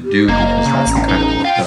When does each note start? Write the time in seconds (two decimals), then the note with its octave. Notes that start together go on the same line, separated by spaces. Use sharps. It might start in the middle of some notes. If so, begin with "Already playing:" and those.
0.05 G4
0.29 F#1 A#3 D#5 A#5
0.66 C#3
0.87 A1 C#4
1.09 D#4
1.45 F4 F5 G5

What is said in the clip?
do because that's the kind of work that